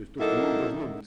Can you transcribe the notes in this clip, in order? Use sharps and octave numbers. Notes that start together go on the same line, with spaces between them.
F#3 A#3 D#4 E4 A4